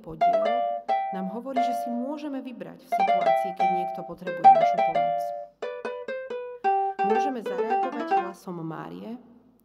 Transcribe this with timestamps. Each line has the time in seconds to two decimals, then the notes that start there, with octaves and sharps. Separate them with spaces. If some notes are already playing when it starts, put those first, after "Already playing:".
0.21 F5
0.33 E5
0.45 D5 F5
0.88 E5 G5
1.56 D5 F5
2.92 F5
3.00 G5
3.07 D5 F5
3.21 F5
3.26 E5 G5
3.59 E5 G5
4.27 C5
4.44 E5 G5
4.55 E5
4.61 D5 F5
4.78 E5 G5
4.95 D5 F5
5.62 B4 D5
5.85 B4 D5
6.08 C5
6.30 B4
6.64 G4
6.99 G4
7.10 A4
7.15 G4
7.46 B4
7.58 A4
7.70 G4
7.83 F4
7.92 D4
7.99 E4
8.11 G4
8.17 F4